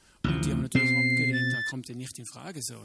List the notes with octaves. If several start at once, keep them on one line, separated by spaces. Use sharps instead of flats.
A1 D2 F3
B2 C4 C7
A6